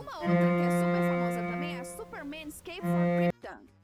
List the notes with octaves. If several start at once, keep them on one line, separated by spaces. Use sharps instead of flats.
F3
F3